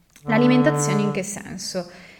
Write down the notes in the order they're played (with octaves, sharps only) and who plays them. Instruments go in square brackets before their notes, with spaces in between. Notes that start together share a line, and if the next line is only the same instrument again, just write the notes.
[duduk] D3